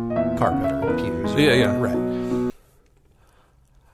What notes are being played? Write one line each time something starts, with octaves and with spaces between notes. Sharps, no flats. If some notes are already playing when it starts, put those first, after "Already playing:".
Already playing: A#2
D#5
E2 E5
F#5
C#3
E5
A#4
E2 B4
G#3
C#5
B2 D#5
F#3
B2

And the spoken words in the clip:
carpet or pews. Or Yeah, yeah. Right.